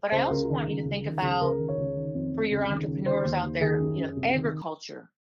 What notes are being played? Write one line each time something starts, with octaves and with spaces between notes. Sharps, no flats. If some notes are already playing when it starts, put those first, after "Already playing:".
C#2 C5
C#2 A#4
D#3
C#2
C#2
D#3
C#2
C#2 A#4
D#3
C#5
C#2
D#3
F2
F2
C#2
D#3
C#2
D#3 C5
D#2
D#2
D#3 G#4
F#2
F#2
C2
D#3